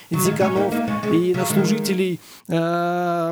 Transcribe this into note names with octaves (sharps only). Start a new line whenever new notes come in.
F#3
D#3 G#3
G#3 C#4
A#3 D#4
A#3 D#4
G#3 C#4
G#3 C#4
C#3 F#3
D#3 G#3